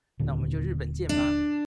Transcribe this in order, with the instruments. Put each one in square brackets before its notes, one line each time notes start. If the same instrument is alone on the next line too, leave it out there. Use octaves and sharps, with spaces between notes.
[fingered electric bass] D#1 A#2 D3
[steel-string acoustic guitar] D4